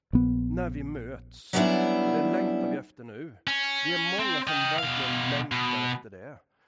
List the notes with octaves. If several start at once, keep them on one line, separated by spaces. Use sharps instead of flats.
A#1 B3
F#3 G3 B3 C#4 D4 E4
C#4
C4
D#5 G5
B2 F5
B2